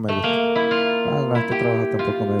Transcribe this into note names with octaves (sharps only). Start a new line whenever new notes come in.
A3
A#3
E4
F4
E4
G4
F4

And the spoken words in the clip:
me gusta. Ah, no, este trabajo tampoco me